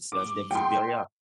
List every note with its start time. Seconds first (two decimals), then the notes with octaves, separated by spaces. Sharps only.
0.12 D6
0.51 G5 C6